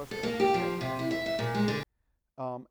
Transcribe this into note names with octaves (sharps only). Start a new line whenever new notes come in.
A4
A#3
G4
F3
C3
E4
E5
E5
A#2
G#3
D3